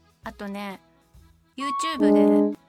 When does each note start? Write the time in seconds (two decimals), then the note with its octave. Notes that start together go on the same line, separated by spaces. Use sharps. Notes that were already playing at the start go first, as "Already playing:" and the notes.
1.60 C#6
2.00 G#3 D4